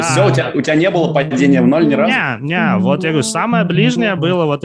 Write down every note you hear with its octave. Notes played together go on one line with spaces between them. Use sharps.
C3
D#3
F3
D#3
F3
A3
A3
F#3
F#3
A3
F3
D#3
F3
C#3